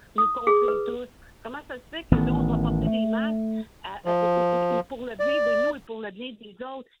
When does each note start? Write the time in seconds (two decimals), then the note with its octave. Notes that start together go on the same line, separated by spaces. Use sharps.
0.18 D#6
0.47 G#4
0.68 B4
2.12 A1 D#3 B3
2.87 A3
4.05 F3
5.20 D5